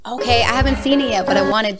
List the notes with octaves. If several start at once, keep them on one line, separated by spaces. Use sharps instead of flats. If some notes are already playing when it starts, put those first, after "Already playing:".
G#4 C#5
G#3
F#4 C#5
G#3 C#4